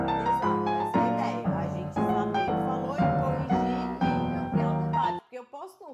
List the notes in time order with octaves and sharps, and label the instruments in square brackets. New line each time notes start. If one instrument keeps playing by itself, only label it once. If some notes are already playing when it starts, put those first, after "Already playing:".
Already playing: [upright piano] C2 C3 E3 G3 A#3
A5
A#5
G#2 F3 G#3 B5
G#5
A5
A#2 F#3 A3 D4 F4 A#5
G#1 F#2 D3
A1 A2 F3 G#3 G#5
F#5
G5
G1 G2 E3 A3 F#5
F1 D#2 D3 F#3 F5
B1 B2 F#3 A#3 F#5
F#1 E2 B2 F#3 B3 G5
D#2 D#3 F#3 A#3
A#5
F3 A5